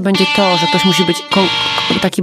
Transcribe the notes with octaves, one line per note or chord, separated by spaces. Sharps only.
D4
D4 A#4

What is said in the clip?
będzie to, że ktoś musi być taki